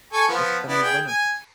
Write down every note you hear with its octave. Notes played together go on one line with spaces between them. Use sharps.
A4 G#5 C#6
F3 B3
B3 E4 D5
G#4 G5
G#5